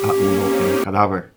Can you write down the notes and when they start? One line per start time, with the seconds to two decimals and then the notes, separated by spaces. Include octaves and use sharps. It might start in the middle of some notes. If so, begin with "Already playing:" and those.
Already playing: G4
0.14 A#3 C#4
0.46 C4 D#4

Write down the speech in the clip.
a uno en cadáver,